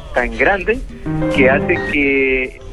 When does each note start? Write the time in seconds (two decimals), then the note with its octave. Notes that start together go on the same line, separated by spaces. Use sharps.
1.06 D#3
1.22 C5
1.36 G2
1.47 G3
1.63 G4
1.76 A#6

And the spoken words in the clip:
tan grande que hace que